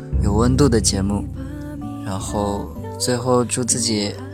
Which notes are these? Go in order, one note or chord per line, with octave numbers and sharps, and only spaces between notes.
C2 F#2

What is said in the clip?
有温度的节目，然后最后祝自己，